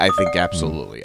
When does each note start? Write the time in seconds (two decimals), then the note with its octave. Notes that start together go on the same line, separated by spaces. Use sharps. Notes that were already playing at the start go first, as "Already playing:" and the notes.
0.09 D#6
0.18 D5
0.26 F#5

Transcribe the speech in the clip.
I think absolutely.